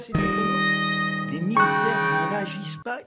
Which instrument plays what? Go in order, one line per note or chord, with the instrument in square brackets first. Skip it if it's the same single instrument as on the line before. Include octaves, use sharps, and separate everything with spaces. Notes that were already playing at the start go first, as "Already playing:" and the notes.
[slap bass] D#3 G3 [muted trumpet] D#5
[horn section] C#3 G5 [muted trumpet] D#4 [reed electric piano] C#6 F#6